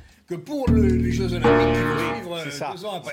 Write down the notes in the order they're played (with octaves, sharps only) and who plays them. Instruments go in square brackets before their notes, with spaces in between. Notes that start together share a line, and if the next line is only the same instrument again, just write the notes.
[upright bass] D#1
[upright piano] D2 A#2